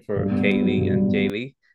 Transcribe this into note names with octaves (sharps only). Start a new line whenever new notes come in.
G2
B3
B3
F#3
G2
G2
B3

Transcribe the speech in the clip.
for K League and J League.